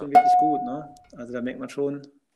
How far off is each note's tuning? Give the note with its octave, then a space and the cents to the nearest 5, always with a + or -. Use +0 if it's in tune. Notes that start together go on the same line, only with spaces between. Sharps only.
F#5 -30